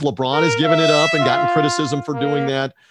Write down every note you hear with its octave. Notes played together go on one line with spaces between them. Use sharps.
A#4
E5
F4
A#3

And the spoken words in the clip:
LeBron has given it up and gotten criticism for doing that.